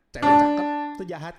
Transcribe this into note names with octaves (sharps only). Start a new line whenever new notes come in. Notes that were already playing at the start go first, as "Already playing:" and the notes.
D4